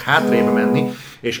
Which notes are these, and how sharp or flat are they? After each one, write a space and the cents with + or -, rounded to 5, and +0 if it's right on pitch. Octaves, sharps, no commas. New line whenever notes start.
G#3 +0 B3 +0